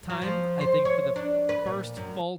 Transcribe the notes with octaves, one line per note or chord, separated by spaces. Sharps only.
F#3
F3
C5
C#5
D4
B4
A#2
F#2